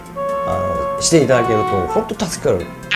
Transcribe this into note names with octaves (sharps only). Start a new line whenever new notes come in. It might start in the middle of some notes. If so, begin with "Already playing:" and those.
C#5
F#4
A4